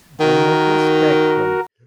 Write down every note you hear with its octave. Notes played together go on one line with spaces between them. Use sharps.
D#3 F#4 A#4